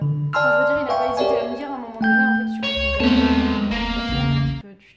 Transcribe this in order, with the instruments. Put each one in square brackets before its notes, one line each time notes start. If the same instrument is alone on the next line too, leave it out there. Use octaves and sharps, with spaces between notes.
[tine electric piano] D3
D5 G#5 A5 C6 E6 F6
B4 E5 F5 G5 G#5 C#6
G4 A#4 C#5 D5 E5 G#5
G#5
A3 G5 G6
[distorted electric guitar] C#5
[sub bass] C#2
[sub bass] D#2 [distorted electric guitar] G#3 A5 [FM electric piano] A3 B3 C4
[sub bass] F1 [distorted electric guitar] A#3
[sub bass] A#1 [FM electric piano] E2 C#3